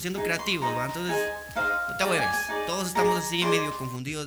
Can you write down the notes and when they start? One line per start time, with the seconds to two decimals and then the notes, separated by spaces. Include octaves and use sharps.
0.16 D#4 G#4
0.39 C6
0.62 D#4 G#4 C5 D#5 A#5
1.08 D#4 G#4 C5 D#5 G#5
1.55 D#4 G#4 C5 D#5 F5
2.02 D#4 G#4 D5 G5
2.18 G#5
2.33 G#5
2.49 D#4 G#4 D5
2.95 D#4 G#4 D5 A#5
3.42 D#4 G#4 D5 C6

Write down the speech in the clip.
siendo creativos, ¿va? Entonces... No te hueves. Todos estamos así medio confundidos